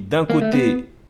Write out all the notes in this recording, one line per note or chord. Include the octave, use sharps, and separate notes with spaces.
A#3
A3
B3